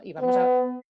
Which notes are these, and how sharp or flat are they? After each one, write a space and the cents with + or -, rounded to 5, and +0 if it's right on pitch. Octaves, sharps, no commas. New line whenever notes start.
B3 +30